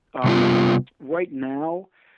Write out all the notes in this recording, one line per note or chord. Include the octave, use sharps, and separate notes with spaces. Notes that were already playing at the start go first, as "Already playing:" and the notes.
C3 G3 B3 F4